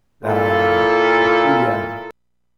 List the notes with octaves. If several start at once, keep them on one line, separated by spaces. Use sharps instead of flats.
A#2 E4 F4 A4